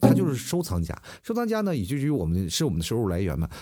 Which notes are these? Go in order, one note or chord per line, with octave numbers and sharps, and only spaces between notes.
B2 G#3 C4 C#4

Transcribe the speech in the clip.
他就是收藏家，收藏家呢，以至于我们是我们的收入来源嘛。